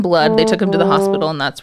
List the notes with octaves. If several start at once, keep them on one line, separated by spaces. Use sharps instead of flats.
A3
G3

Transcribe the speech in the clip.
blood. They took him to the hospital, and that's